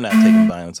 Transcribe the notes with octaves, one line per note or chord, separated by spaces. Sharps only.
A3